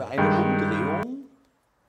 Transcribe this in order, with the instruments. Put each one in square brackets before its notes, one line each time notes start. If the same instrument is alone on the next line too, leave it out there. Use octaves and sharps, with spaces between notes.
[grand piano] G2 D#3 G#3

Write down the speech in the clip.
Also eine Umdrehung